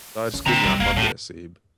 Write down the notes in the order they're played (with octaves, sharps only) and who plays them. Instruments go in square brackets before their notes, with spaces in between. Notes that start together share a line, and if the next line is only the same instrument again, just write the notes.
[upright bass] C#4
[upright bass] D3 [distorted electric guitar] C4 A#5
[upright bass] F#2 G3
[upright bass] D#1 [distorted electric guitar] A#3
[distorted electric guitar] A2 [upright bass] C#4